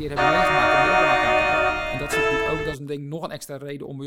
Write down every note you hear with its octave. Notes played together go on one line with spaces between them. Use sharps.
D#4 F#4 D5 D#5 F5
E4 A4